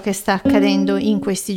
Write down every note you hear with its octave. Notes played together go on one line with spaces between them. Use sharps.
C#4